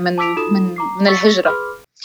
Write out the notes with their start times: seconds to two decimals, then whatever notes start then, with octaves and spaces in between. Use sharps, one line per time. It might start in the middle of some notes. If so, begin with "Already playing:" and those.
0.18 A5 D6 E6 B6 D7 F7
0.37 D#4 F4 F#4 A4 D#6 E7
0.76 A#5 D6 C7
1.08 C#6 E6 A6 B6 C#7
1.45 G#4 B4 B5 C6 D6 F6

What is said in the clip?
من من من الهجرة.